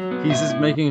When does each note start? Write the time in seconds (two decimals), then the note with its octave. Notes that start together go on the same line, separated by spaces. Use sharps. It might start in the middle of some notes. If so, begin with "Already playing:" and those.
Already playing: F#3
0.11 B3
0.30 A2 E5
0.50 E4